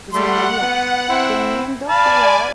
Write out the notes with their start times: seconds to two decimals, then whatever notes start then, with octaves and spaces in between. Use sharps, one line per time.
0.13 G3 A3 F#5 C6
0.61 B3
1.09 C4 E4
1.88 D5 F5 G#5 A5 B5